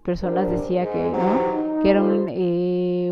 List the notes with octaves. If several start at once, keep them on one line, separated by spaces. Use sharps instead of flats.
F#2 D4 G4 A#4 C5
G#2
E3 F#3 D#4 F#4 G4 C5
D#4
C#3 F4 A4 C5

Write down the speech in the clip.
personas decía que, ¿no? Que era un, eh,